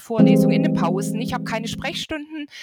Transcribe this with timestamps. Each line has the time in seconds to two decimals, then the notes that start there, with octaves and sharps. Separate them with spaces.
0.18 E3 G3 G#3 C4